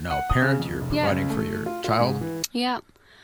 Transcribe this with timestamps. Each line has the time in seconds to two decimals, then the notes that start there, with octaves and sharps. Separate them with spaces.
0.11 F#5
0.30 D#6
0.42 C#3
0.59 F2
0.81 F1
1.11 C#2
1.30 A3
1.66 F4
1.84 F4
2.00 G#2
2.21 E3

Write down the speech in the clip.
now a parent. You're providing for your child. Yeah.